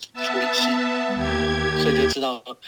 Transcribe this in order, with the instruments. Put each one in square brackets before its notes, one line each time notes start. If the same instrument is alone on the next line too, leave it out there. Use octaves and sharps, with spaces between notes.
[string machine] B3 E5 A5
D#2 G4 G#6